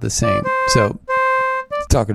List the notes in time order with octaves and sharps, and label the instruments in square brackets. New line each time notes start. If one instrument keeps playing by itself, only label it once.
[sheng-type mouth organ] D5
C5
C5
D5